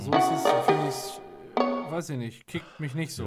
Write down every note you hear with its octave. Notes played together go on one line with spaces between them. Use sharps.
C#4 E4 F#4
D#3 A#3 D5
G4 D#5 G5
B3 C#5